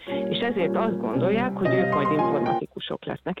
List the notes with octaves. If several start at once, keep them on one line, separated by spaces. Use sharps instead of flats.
A#2 G3 A#3 C#4 C#5
A#2 G3 A#3 C#4
C3 G3 C#4
C3 G3 C#4 D#5
F5
C6
C6
F3 A#3 C#4 G#5
G5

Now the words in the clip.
És ezért azt gondolják, hogy ők majd informatikusok lesznek.